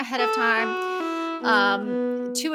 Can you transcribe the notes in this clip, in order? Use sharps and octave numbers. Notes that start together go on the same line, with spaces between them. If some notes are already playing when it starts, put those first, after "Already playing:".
A4
F#4
E4
B3
B3